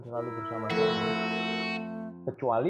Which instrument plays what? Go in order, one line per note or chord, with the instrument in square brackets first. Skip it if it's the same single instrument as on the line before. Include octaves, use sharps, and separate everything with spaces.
[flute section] E4 A#4 E6
[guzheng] F2 [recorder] A3 [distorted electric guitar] F#4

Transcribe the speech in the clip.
selalu bersama-sama. Kecuali